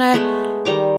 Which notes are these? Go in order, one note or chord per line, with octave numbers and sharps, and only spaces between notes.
G#3 A3 B3 E5
D#3 G3 A#5 D6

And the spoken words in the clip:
uh,